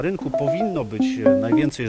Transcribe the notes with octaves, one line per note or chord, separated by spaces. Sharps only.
C4
E5
E4 E5
F5
A4
C4
C4 C#5
D#4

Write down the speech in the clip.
rynku powinno być e, najwięcej